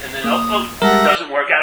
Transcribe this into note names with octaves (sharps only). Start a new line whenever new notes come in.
A#3 D#6
G3 G#3 G4 A#4 E5 F#5 A5 A#6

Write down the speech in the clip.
And then, oh, oh, it doesn't work out.